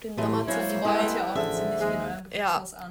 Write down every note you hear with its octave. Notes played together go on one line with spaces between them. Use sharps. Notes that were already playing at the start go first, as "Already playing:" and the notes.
A2 E3 F#3 A3 G4 C6
F#3 G#3 A#3 E4 C5 C#5 F5
G3 B3 E4 A4 D#5 G#5 C6
A1 D3 F3 A3 G#4 C5 E5
D#2 G#3